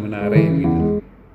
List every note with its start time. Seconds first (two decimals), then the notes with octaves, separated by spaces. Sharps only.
0.21 G#3
0.35 E3
0.50 C#3
0.64 E2
0.79 G#3